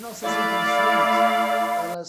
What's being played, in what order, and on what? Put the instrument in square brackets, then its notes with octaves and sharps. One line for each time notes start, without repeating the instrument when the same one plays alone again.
[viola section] A3 D5 [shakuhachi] E4 [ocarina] F5